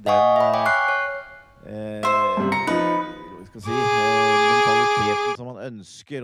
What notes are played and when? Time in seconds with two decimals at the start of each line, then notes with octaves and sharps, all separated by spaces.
0.06 D#5 F5 F#5 G#5 C#6 D#6
0.36 E5 B5
0.54 C#5 F5 G5 G#5 D6
0.66 C#6 F6 F#6 C7
0.89 C#5
2.03 C5 E5
2.37 G2 C3
2.52 A#5 C#7
2.67 F3 D#4 B4
3.69 G#4 D6